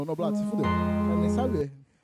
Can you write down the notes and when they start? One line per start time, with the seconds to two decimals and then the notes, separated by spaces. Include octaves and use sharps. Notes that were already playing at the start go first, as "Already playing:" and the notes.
0.21 G#3
0.63 F2 A#5 C6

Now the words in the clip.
Eu, Noblato, se fudeu. Quero nem saber.